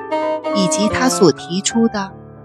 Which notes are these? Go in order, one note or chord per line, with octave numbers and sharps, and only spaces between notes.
D#4
D#4
F3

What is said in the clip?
以及他所提出的